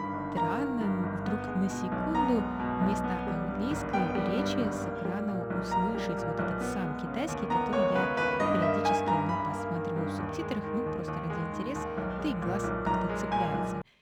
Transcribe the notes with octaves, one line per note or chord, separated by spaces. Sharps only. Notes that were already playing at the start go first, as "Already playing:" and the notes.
Already playing: G2 D#3 A#3 B5
G1
A#3 A#5
D#3
G2
G1
B3
G#3
B2
B1
B3 A#5
G#3
B2
B1
B3
G3
G2
G#1
B3 G5
G3
G2
G#1
A#3
G3
A#2
B1
A#3 A#5
G3
A#2
B1
B3
G#3
C#3
D#2
B3 A#5
G#3 C#5
C#3 B4
D#2 B4
G2 D#5
A#3 E5
D#3 G#5
G2 A#5
G2 B5
A#3
D#3
G2
D#2
G#3
D#3
D#2
D#2
G#3
D#3
D#2
B1
G#3
A#2
B1
B1 A#5
G#3
A#2 G#5
B1